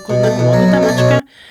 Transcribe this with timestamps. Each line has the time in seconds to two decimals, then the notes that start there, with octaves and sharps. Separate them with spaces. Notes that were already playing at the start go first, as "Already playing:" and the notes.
Already playing: D5
0.10 B2
0.23 A3
0.39 B2
0.53 F#3
0.68 B2
0.83 A3
0.89 D5
0.98 B2 C#5